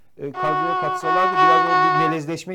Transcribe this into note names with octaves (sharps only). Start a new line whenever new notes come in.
F#4
F#4
F#4
F#4